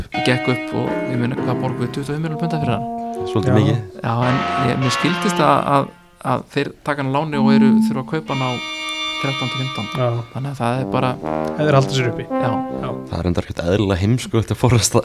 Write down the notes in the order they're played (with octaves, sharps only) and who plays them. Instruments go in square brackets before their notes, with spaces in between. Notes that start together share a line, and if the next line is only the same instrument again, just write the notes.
[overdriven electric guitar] D#4 [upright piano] F#5
[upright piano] F3 G#3 D4
G#2 C3 E3
[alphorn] A#3
F#4
[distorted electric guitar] F2 F#3
B3 C#5
F3
[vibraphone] A3
[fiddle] D#4 D6
[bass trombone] G2
D#2
G2
E3
C4
C2